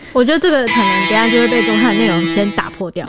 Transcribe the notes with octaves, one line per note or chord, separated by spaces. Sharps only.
E3 B5